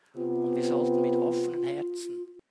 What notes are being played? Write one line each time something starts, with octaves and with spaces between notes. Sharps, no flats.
C3 B3 F4